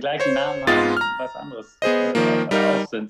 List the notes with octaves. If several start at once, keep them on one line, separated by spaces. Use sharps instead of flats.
C5 C#5
G#2 G#3 B3 F4 D#6 A6
A#5 F6
B3 G#4 C5 D#5
D#3 F3 A#3
G3 D#4 A#4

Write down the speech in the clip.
gleichen Namen haben, was anderes äh, auch sind